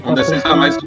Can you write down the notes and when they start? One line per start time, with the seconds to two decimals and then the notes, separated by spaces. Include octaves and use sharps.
0.19 C#5
0.45 E4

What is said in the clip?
posso D6 a mais do